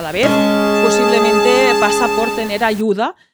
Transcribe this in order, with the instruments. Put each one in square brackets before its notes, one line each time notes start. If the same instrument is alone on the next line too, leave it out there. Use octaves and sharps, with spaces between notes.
[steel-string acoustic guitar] G#3 [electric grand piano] C#4 [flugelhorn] G#4 [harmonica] A5